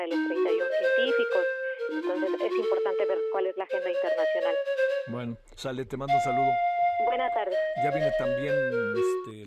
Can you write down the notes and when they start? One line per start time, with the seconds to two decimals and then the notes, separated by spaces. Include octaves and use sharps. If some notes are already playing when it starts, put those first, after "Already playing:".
0.11 D#4
0.35 F#4
0.47 A4
0.59 C5
0.71 D#5
0.82 C5
1.06 A#4
1.30 C5
1.78 A#4
1.90 D#4
2.02 F4
2.14 D#4
2.26 F4
2.38 F4
2.50 F#4
2.62 A4
3.69 C5
3.81 C#5
3.93 C#5
4.05 D#5
4.17 D#5
4.41 C#5
4.65 C#5
4.76 C5
4.89 C#5
6.08 F5
7.51 D#5
7.75 F5
7.91 C#5
7.99 D#5
8.12 D#5
8.23 C#5
8.47 C5
8.71 A#4
8.95 F#4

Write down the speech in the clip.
de los 31 científicos. Entonces es importante ver cuál es la agenda internacional. Bueno, sale, te mando un saludo. Buenas tardes. Ya viene también este